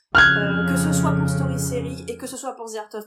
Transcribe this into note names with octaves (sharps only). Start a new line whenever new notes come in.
F2 C#3 F6 F#6 G#6